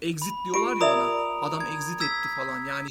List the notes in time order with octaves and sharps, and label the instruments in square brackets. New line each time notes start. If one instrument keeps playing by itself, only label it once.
[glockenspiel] B5
[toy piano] F4 G4 [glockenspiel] D7
[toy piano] A#4 D5 E5 [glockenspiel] A#5 D#6 F7
[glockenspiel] G#6
E6 G#6 B6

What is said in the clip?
exit diyorlar ya ona. Adam exit etti falan. Yani